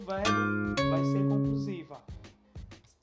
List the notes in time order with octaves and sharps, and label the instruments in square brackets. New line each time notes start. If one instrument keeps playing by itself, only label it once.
[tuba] G#2 [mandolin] F4 D6 G6
[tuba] C#3 [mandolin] C#5